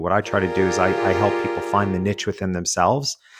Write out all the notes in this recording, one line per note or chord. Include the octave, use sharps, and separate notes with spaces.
F4 G4 G#4 A#4 D5